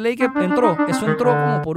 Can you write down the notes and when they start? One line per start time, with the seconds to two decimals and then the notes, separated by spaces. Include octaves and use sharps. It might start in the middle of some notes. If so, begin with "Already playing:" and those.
0.20 C4
0.35 D4
0.50 D4
0.63 D#4
0.78 D4
0.91 C4
1.06 D#3
1.21 D3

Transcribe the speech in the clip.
ley que entró, eso entró como por